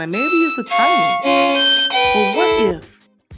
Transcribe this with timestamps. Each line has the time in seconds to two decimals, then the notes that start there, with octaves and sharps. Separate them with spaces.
0.15 E6
0.68 F5 C#6
1.23 C#4 F4
1.56 G6
1.92 B4 G5
2.35 E4 A4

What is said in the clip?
And maybe it's the timing. But what if